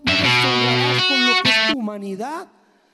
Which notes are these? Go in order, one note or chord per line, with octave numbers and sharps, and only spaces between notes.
F#2 E5
B2
F#4
A3